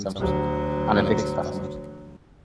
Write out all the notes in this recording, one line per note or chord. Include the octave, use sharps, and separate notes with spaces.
D2 F#3